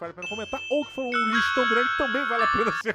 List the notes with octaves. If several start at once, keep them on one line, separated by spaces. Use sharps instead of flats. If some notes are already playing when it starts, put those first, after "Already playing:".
E7 G7
E6 F#6 C#7
C#6 F6 G6 G#6 F#7
D6 A6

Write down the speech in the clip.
vale a pena comentar, ou que foram um lixo tão grande que também vale a pena ser